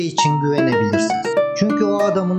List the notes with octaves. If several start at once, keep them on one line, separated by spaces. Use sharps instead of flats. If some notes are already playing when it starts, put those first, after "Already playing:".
A#5
E4
A#4
E4
F#5
A#4
D5
D4
D#5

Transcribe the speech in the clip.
için güvenebilirsiniz. Çünkü o adamın